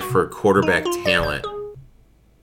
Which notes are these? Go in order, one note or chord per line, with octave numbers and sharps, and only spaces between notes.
F#4
D#4
F4
D5
G6
G#4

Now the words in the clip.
for quarterback talent